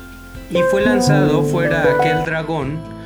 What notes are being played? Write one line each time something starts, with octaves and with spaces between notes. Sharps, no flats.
C5
B3
D3
D5
B4
F#5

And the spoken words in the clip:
y fue lanzado fuera aquel dragón,